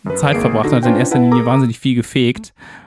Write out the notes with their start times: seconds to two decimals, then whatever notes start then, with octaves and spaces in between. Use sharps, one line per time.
0.06 F#2 B4
0.32 G#1 A#3 G#4 C7 D7
0.63 D3 D#4 F#4 A#6
0.83 C#4 D4 F4 B4 C5 G5
1.11 E4 B4 F#5 A5
1.31 G#4 A#4 A#5 D6 E6